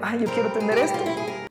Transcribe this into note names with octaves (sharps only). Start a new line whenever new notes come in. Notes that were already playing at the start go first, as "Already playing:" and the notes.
Already playing: G#2 A#3
G2 G3 C4 A#4
G#4
G4
E4
F4
E4
G#4
A#4